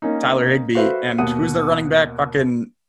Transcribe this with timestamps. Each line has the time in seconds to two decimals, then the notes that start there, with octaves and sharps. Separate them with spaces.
0.02 A#3 C#4 D#4
0.75 F#4 A4 B4 C5 E5 F5
1.18 D#2 B2 F#5 D#6 D#7